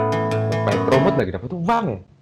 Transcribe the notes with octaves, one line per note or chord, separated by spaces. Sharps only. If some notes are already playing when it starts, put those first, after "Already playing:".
Already playing: A2 A3 B3 C#4
E3
A2
E3
F#2 B3
C#3 E3 A3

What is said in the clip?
Buat paid promote lagi dapat uang ya.